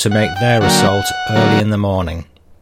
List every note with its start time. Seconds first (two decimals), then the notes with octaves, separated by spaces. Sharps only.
0.11 F#5
0.36 G5
0.61 D3 F#3 A#3 F#5
0.70 G5
0.79 F#5
1.36 D3 F#3 A#3